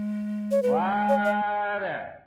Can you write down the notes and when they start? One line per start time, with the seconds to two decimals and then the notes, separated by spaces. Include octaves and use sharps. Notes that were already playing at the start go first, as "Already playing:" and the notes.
Already playing: G#3
0.51 C#5
0.63 G#3 B4
1.09 C#5
1.25 D#5